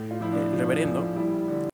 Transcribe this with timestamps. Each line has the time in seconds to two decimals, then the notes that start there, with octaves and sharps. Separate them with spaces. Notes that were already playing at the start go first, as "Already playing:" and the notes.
Already playing: A2
0.11 F4
0.20 F3 E4
0.32 D4
0.53 F3
0.84 A#1
1.16 G3 E4
1.48 D3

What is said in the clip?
el reverendo,